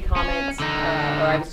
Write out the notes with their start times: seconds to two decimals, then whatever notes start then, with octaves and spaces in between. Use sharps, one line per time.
0.16 C#4
0.60 D3 D#4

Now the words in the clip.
comment, uh, or I was